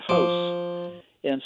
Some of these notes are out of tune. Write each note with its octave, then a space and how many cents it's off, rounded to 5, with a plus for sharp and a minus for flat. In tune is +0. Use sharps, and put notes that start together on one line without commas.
F3 +0 D6 +0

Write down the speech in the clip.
house. And